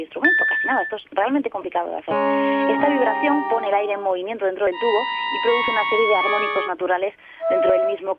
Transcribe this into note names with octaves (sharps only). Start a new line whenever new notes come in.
A6
G#3 C#4 C#5 A#5
D#4 G4 G#4 G5
A#5 B5
C#6
G#4 D5
E5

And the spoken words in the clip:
instrumento. Casi nada, esto es realmente complicado de hacer. Esta vibración pone el aire en movimiento dentro del tubo y produce una serie de armónicos naturales dentro del mismo